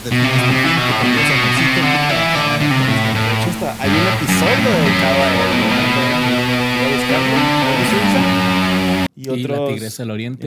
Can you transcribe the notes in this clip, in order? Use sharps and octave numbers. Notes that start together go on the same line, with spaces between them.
B2
C3
B2
C3
E3
B2
A2
B2
D3
B2
C3
D3
E3
D3
D3
C3
A2
A2
G2
A2
F#2
A2
A2
E2
F#2
B2
A2
B2
C3
D3
C3
B2
A2
G2
F#2